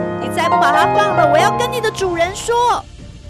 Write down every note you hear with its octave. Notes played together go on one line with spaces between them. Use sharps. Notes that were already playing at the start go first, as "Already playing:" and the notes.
Already playing: G#2 F3 A#3 D#5
G#2
C6
F3 F5 A#5
D#5 G#5
C3
D#5
C2
F5
A#3 G#5 C6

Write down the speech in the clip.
你再不把它放了，我要跟你的主人说。